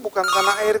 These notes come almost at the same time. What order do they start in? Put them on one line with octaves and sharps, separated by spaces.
F6 D#6 C#6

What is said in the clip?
bukan tanah air